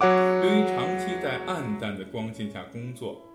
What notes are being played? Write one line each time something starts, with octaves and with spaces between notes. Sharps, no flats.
F#3 C#5 F#5 D6